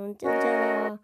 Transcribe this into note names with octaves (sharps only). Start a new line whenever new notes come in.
C#4 F#4 A#4 D#5